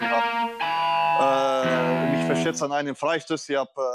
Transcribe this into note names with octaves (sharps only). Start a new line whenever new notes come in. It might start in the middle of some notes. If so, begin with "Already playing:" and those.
A#3 A#4
G#5 B5
E2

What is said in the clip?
Ich habe äh, mich verschätzt an einem Freistoß, ich habe